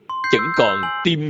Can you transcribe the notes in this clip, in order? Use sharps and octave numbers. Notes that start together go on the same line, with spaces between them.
C6
G6 C7
E6
G6
E6
G#5 F#7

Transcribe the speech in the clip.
Chẳng còn tiêm